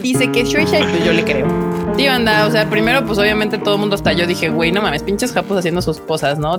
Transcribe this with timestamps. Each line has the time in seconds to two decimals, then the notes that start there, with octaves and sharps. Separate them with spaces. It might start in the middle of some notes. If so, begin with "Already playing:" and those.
0.14 C#3
0.58 F#2
1.01 A3
1.44 F3
1.87 G#3
2.32 D#3
2.74 E4
3.18 B3
3.62 D#3
4.05 G2
4.48 A#3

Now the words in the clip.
dice que es Shueisha y pues yo le creo. Sí, anda, o sea, primero, pues obviamente todo el mundo hasta yo dije, güey, no mames, pinches japos haciendo sus cosas, ¿no?